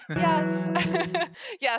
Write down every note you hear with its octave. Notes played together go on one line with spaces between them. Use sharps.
E3 F#3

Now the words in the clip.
yes, yeah.